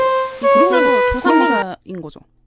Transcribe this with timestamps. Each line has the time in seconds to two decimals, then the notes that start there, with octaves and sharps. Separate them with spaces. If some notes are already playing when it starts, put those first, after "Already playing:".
Already playing: C5
0.43 C#5
0.72 B4
1.27 A#4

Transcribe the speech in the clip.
이 그러면- 그래서 조삼모사인 거죠.